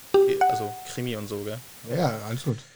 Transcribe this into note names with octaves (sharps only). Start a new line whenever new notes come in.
G4
F#5